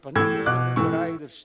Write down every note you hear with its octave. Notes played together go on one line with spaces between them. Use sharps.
A2 E3 E6 G#6
B2 D6 F#6
A2 E3 C#6 E6